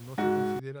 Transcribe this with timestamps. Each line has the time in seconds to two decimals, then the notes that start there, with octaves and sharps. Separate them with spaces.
0.18 G#2 F#4